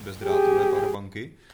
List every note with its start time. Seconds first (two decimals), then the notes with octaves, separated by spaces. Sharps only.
0.25 G4 G#4